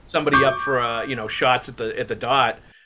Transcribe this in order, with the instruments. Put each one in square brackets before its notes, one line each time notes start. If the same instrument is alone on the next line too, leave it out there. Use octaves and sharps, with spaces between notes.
[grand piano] C#6 D6 G6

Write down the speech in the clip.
somebody up for, uh, you know, shots at the, at the dot.